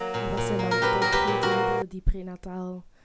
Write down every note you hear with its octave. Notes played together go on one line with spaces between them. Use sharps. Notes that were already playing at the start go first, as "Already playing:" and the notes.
Already playing: F#3 A#3
A#2
A#2
A#3
A#4
F#3 G4 B4
A#2 A#4
G4 B4
A#2
F#4 A#4
A#3